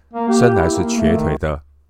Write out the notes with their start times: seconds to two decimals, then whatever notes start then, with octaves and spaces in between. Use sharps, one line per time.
0.13 A#3
0.29 G4
0.55 E4
0.71 A#3
0.95 A3
1.13 D#3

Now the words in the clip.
生来是瘸腿的，